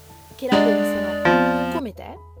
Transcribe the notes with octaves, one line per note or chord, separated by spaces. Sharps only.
G#3 D4 D5 F#5 A#5
F3 B3 C4